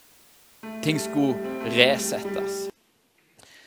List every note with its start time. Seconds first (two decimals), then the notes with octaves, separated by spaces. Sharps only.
0.63 A3
0.88 G3
0.95 A3
1.28 G3
1.44 C4
1.60 A3
1.77 A3
1.93 G3
2.25 G3